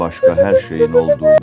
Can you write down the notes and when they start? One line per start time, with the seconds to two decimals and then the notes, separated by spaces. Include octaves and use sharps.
0.23 C5
0.37 C#5
0.51 C5
0.79 A#4
0.94 B4
1.08 D5
1.23 D#5